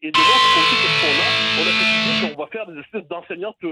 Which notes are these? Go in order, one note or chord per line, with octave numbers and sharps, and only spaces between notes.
A3 B4 C6